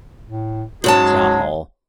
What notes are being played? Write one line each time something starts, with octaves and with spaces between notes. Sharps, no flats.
A2
G#2 F#3 G#3 C#4 F#4 G#4 A5